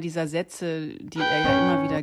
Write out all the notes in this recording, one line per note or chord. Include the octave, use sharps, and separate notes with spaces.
B4 G5
C#4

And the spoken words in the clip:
dieser Sätze, die er ja immer wieder